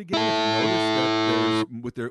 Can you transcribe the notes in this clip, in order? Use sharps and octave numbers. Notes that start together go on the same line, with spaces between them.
E4 A4